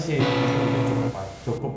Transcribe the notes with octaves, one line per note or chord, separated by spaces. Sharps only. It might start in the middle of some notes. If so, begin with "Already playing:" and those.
A#2 C#4 B4